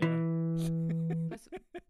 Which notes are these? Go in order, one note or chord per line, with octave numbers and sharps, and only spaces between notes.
E3